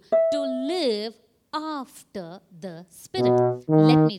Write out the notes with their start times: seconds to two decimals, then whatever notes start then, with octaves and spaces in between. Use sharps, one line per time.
0.12 E5
3.16 B2
3.68 D#3